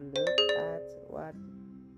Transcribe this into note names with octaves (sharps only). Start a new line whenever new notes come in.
C5
D5
G#4
D5